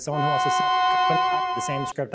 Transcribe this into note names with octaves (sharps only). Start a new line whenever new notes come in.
F#4 C6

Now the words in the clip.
someone who wants to sell a company, I have the same script